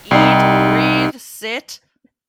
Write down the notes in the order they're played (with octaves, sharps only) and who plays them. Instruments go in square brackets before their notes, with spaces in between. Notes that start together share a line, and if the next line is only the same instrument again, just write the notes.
[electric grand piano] C2 C7 [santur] G3 D#4